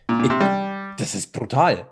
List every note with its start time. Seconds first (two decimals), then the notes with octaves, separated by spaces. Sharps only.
0.09 A#2
0.19 A#2
0.30 C3
0.40 G3